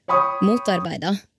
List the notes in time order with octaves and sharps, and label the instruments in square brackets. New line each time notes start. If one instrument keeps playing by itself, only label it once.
[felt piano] C#5 G5 B5 C#6 D#6